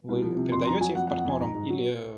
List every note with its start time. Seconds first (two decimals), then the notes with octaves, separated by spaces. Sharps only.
0.08 C2
0.22 F3
0.37 C3
0.52 F2 C6
0.62 C6
0.67 F2 A#5
0.81 F#3 G#5
0.95 F2 F#5
1.07 F#5
1.10 F2
1.18 F#5
1.25 F2 G#5
1.40 G#2 A#5
1.55 G#2
1.70 F#3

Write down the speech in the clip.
Вы передаете их партнерам или